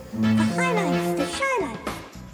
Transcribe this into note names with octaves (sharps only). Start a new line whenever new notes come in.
A2
F3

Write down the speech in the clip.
The high life, the shy life.